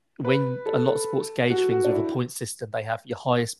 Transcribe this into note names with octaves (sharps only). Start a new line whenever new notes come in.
B4
A4
F#4
F#4
D4
E4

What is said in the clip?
when a lot of sports gauge things with a point system, they have your highest